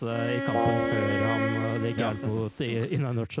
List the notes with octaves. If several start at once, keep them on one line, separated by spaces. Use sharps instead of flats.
C#4
A#2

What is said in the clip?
uh, i kampen før han uh, det gikk gærent mot Inanuch,